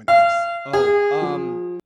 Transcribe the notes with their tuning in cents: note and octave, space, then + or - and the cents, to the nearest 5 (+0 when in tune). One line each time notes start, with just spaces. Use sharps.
F5 -30
G#4 -25
F3 +25